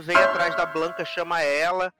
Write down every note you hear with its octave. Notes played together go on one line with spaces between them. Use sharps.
C#5 E5 C6 F6 G6